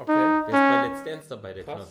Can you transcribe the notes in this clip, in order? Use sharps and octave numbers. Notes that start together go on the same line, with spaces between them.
D#4
C#4